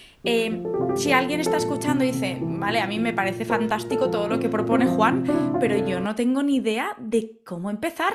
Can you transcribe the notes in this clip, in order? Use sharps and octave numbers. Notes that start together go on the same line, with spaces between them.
F3 G4
F3
A4
G4
C3 F4
G4
F3 A4
F3
A4
A#2
C3
C3
E3
A#2
F3
A#2
A#2 A#4
A#2
A4
F3
A#2 C4
A#2
C4
F3
C3
D4
E4
C3
F4
C3
A4